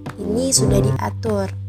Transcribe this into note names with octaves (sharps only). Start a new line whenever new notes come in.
F2
G2 C3